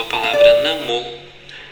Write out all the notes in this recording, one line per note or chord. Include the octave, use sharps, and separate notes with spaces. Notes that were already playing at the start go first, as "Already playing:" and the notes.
A5
F5
D5